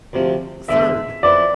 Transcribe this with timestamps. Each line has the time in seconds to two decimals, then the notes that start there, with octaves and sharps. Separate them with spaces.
0.13 D2 C3 F3
0.68 E2 D3 G#3 D4 E5
1.23 F2 E3 B3 E4 D5